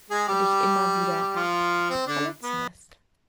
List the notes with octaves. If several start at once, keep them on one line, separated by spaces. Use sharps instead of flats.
G#3 G#4
G3 G4
F3 F4
C4
D3 D4
B3